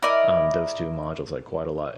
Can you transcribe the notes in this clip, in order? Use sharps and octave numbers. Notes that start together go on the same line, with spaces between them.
E4 A#4 D5 D#5